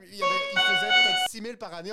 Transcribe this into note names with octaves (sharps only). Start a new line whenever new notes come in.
C#5
F#5
F#5